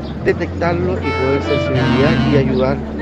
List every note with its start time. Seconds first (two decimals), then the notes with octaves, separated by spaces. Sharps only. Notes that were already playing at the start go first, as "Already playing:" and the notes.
1.03 A4
1.43 E4 D5
1.76 C3 D#3 A#3 C#4